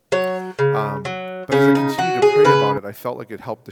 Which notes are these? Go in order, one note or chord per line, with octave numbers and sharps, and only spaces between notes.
F#3 C#5
C#3
F#3
C#3 C#4
D#4
F#3 F#4
G#4
C#3 B4